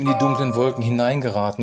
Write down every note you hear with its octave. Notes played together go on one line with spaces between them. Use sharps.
C#5 D#5 G5 C6 D6